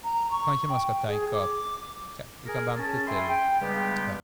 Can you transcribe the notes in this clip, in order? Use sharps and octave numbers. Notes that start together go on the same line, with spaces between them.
A#5
C#6
G5
G#4
D6
G#4 A#4
C#4 G#4 A5
E5 G5 G#5 B5 C6
G5
G2 C#3 G3 G#3 B3 G4